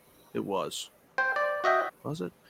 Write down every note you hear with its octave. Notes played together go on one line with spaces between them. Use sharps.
C5 G5
D5
F#4 D#5 E5 G5